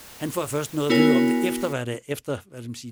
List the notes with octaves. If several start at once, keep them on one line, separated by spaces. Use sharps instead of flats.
B3 E4 F#4 A#4 C#5 G#5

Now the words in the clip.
han får først noget at vide om det, efter hvad det, efter, hvad det, siger,